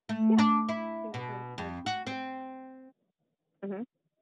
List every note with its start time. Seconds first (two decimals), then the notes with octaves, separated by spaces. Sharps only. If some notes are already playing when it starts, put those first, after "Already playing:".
0.09 A3
0.38 D4
0.69 E4
1.14 B2
1.58 F2
1.86 F#4
2.07 C4